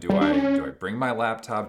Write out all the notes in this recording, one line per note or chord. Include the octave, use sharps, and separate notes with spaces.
G3
D4
C#4